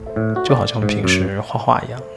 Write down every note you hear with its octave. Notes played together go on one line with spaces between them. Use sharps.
A2
F#4
D5
G#2
F#2